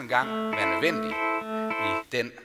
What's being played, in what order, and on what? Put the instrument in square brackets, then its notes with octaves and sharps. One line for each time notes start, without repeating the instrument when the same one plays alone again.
[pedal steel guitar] A3
E4 A4 C5
A3
E4 A4 C5
A3
E4 A4 C5